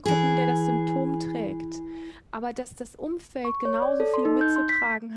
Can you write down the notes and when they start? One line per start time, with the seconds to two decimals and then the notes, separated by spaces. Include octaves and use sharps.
0.06 E3 G#4
3.45 C#6
3.65 C#5
3.82 D5
4.00 A4
4.14 C6
4.25 D#4
4.41 G6
4.56 C6
4.69 B6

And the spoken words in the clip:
gucken, der das Symptom trägt. Aber dass das Umfeld genauso viel mitzutragen